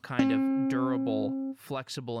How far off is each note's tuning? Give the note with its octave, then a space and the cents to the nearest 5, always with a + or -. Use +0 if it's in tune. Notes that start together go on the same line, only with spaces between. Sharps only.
C4 +45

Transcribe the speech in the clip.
kind of durable, flexible